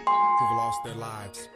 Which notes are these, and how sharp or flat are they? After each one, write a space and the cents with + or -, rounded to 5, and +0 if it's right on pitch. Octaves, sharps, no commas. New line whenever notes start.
G#5 -25 C6 +0